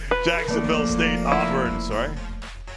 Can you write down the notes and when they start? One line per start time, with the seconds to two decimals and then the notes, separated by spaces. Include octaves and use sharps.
0.11 B4
0.48 F3 A3 A#3 D5
1.32 E4